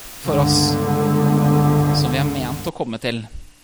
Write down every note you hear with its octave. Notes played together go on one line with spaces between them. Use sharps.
G1 C#2 D3